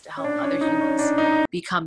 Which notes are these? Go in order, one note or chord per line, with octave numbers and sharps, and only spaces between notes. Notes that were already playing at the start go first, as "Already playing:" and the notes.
C#4
D4
C#4
D#4
C#4
D4
D#4